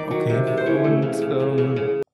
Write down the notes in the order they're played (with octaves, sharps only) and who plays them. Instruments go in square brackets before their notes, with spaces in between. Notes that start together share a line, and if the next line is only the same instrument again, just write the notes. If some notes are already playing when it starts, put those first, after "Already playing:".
Already playing: [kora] D#3 D5
F#3
C3
C3
C5
E3 C#5
A3
C#3
C#3
C#3
C#3
C#3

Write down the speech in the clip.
Okay. Und ähm,